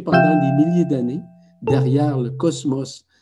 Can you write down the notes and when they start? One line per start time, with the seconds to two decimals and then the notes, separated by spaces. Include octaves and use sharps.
0.12 F3 E5 F5 G5 G6 E7
1.67 C3 A4